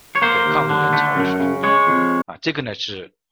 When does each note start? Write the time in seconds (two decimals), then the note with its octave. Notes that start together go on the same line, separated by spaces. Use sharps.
0.15 C#5
0.22 A#3 C5
0.46 D#2
0.69 D3
0.93 A3
1.16 F#2
1.40 C#3
1.63 G#3 C#5
1.87 F2